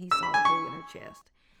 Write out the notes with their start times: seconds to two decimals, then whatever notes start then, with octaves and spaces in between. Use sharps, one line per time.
0.11 E6
0.23 B5
0.34 G#5
0.45 C#6